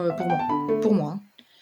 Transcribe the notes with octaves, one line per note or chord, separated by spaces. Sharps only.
E5
F#5
G5
A5
D3 B5
A3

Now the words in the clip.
pour moi. Pour moi.